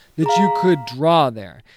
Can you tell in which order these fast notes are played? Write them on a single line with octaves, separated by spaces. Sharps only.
G#4 A#5 F5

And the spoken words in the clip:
that you could draw there.